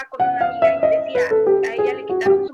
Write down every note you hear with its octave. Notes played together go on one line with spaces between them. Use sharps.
F#5
F5
E5
D#5
B4
A4
G4
G#4
F#4
G4